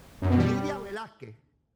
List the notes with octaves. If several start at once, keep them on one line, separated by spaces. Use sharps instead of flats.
F#2
B2
G3